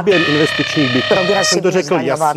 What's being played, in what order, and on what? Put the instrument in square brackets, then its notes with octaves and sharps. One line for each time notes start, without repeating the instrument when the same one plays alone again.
[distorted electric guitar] D5 D#5